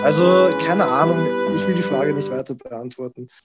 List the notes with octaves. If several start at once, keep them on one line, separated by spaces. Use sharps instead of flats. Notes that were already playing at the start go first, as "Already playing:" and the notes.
Already playing: G#2 B4
E3 G#3 C#4
E3
G3 B3
G2
D3 G3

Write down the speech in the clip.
Also, keine Ahnung, ich will die Frage nicht weiter beantworten.